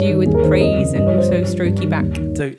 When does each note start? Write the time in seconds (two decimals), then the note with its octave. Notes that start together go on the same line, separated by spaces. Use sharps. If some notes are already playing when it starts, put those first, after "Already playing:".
Already playing: G2 C#5
0.09 D#3
0.26 D#2 G#4
0.34 A#4
0.43 D#3 C5
0.52 C#5
0.60 F2 D#5
0.78 C#3 F3
0.95 G2 D#5
1.07 C#5
1.13 F3
1.18 C5
1.29 G2 C#5
1.47 F3
1.65 G2
1.82 D#3
1.99 D#2
2.17 D#3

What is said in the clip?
you with praise and also stroke you back. So